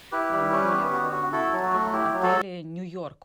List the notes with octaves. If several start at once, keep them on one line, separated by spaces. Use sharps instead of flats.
E4 G4 B4
G3
C#4
B3
F#4
F#4
E4 F#4 A4
F#3
F#4
A3
E4 G4
F#3
F#4 A4